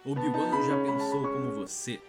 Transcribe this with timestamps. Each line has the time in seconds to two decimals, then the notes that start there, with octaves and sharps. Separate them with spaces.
0.16 B3 A5
0.34 D#4 A5
0.52 C#3 B5
0.70 C#4
0.88 G#3 B5
1.00 A5
1.07 G#3
1.12 B5
1.23 C#4 C#6
1.42 C#4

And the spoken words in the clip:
Obi-Wan já pensou como você.